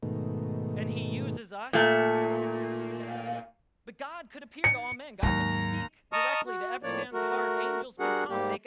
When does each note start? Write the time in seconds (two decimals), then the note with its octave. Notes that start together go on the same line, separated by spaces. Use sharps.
0.03 G#2 B2 D#3 A3
1.73 A#2 A3
4.64 C#7
5.23 D#2 G#2 F#3 A#5
6.13 D#5 A5 A#5 C#6 D#6 F6
6.46 F#4
6.83 A2 F3 A#3 C#5 D5
7.13 A3 F#4 A#4
8.00 G3 D4 F#4 G#4 A#4 F#5
8.29 G#2 G3 A#3 G4